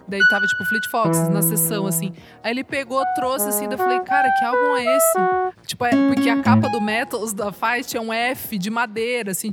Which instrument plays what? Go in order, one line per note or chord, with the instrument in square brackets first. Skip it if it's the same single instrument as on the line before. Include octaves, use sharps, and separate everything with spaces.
[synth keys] F#6
E3
[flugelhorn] F#5
G#3
F#4
G5
B4
E5
F#4
[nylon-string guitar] C#4
C#4
A2
G#5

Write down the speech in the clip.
Daí tava, tipo, Fleet Foxes na sessão, assim. Aí ele pegou, trouxe assim, daí eu falei, cara, que álbum é esse? Tipo, é, porque a capa do Metals da Feist é um F de madeira, assim,